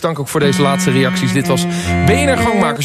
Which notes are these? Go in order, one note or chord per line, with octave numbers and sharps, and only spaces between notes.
F#3
F3
F2 F5
A#3